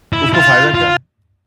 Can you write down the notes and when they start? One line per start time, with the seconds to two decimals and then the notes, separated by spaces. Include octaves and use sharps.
0.13 E4
0.33 F4
0.74 F4